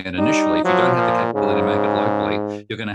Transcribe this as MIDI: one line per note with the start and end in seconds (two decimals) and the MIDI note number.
0.18 0.58 55
0.18 0.59 63
0.64 1.26 53
0.64 0.93 54
0.97 1.34 46
1.34 2.57 44
1.34 2.29 49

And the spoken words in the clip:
And initially, if you don't have the capability to make it locally, you're going to